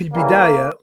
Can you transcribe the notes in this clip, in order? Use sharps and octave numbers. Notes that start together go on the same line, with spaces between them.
C#3 E3 G3 A#3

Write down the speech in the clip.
البداية